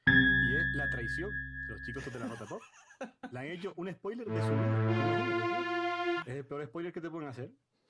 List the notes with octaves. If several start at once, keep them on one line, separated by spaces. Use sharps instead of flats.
B1 C3 G#6 A6
A2
F4